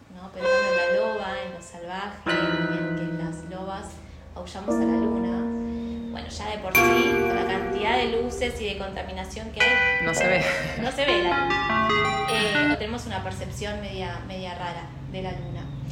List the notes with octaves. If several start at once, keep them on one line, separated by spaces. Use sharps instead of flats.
C5
E3 F3 D#4 F#6 B6
A#3 E4 D5
B2 A#3 F4 G4 C#6 D7
B4 G5
D#2 C5
F4
C#4
G4
A3
G#4
G5
A#6
D4